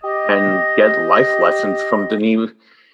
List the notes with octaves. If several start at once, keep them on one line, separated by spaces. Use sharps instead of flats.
G4 D#5